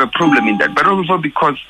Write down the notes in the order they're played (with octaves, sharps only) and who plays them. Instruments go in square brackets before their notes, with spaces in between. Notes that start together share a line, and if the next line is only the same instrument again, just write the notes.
[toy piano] D4 D6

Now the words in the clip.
a problem in that, but also because